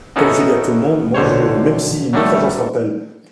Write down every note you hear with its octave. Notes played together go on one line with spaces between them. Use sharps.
B3 C#4 D#4 E4 F#4 A4
B1 D3 C5 C#5
F#3 G3 A3 A4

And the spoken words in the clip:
comme j'ai dit à tout le monde, moi, je, même si une autre agence m'appelle,